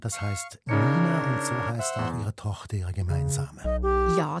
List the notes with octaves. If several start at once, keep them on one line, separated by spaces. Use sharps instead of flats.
F5 C#6
C#3 D4 D#4 A#4 C#5 C#7
C5 E5 F#5 E6
E2
C#3
B1 D#5
G4